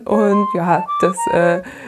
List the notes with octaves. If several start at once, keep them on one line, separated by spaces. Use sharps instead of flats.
C#5
C6
A5
D6
A#5
C#5